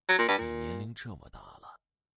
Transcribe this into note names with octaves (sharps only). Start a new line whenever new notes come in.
F#3
A#2
G2
A#2